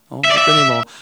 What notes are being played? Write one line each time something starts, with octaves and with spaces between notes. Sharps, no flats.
E5
D5
E5